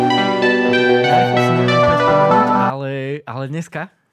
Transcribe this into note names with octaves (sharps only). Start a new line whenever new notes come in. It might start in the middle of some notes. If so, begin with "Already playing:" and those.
Already playing: B2 D4 G5
B5
G3
B2 A5
B2
G5
B2
F#5
B2
B2 E5
B2
D5
D4
B4
G3
B2 A4
G3